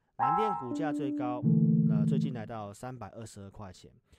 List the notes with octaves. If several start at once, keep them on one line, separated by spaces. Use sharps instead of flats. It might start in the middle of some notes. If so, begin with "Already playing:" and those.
G5 G#5 A#5 C6 E6
D4
B2 D3 E3 A3 A#3